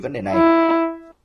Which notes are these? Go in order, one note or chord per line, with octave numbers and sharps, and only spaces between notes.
E4